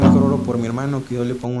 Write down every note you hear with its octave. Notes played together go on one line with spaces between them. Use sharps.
G2 F#3 A3 B3 D4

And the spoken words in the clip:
mejor oro por mi hermano que Dios le ponga